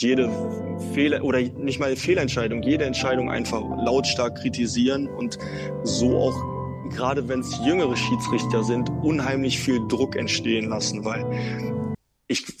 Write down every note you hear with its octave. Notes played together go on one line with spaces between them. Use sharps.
G2 F3 A3 C4 E5
B4
A4
G2 F3 A3 C4
A4
G1 F2 C3
G1 F2 C3 B4
E1 D2 D3
E1 D2 D3 D5
E5
E2 C3 G3 C4 G5
E2 C3 G3 C4 A5
F5
G1 F2 C3 G3 B3 D5
G1 F2 C3 G3 B3
D2 D3 G3 C5
B4
C5
D2 D3 G3 C5
B4
F1 F2 C3 G3 D5
C5
C6
F1 F2 C3 G3 B5
E1 D2 D3 F3 B3
E1 D2 D3 F3 B3 D6
F5
G5
B1 B2 A3 B5
C6
B5
B1 B2 A3 C6
A5
E1 D2 D3 F3
E1 D2 D3 F3
A1 G2 E3 G3 B3 B5
D5
A1 G2 E3 G3 B3 C5
B1 B2 A3 B4
B1 B2 A3 B4
A4
G1 G2 D3 A3 B4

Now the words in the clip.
jede Fehler oder nicht mal Fehlentscheidung, jede Entscheidung einfach lautstark kritisieren und so auch gerade wenn es jüngere Schiedsrichter sind, unheimlich viel Druck entstehen lassen, weil ich